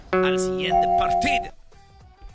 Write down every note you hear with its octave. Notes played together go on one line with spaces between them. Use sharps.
F#3
F5 G5